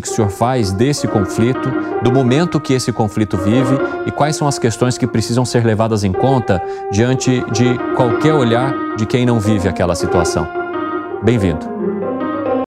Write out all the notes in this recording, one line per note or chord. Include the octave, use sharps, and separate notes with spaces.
G4
F4
C#4
D#4
F4
F4
D#4
D#4
F4
G4
F4
D#4
D#4
C#4
C4
D#4
C#4
F4
F4
G4
G4
F4
F4
G4
F4
D#4
F4
D#4
F4
D#4
F4
D#4
F4
D#4
F4
F4
D#4
C4
A#3
C#4
F4
G4
F4
F4
D#4
F4
G4
F4
C4
A#3
G#3
F3
G3
C4
D#4
C#4
C4